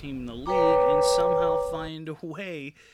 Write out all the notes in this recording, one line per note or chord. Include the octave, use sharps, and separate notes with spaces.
B4 C#5 G5 A#5 D6